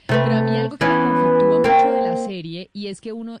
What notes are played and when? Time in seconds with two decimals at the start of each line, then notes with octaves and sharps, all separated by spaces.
0.09 C3 A3 B4
0.81 E3 B3 C#4
1.64 A#3 C4